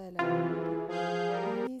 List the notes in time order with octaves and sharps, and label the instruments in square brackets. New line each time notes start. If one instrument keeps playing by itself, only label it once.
[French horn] C3 [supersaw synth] E3 [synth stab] F4
[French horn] G#4
[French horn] F3 [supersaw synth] G#4 F5 G6
[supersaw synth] G3 A#4